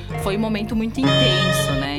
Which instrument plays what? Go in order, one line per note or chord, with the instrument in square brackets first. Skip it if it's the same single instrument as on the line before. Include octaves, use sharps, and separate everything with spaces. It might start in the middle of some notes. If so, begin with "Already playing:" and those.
[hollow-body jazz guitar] D#3 A#4 F5
[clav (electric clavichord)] C#3 [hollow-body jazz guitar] E3 F#3 [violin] D#5 A6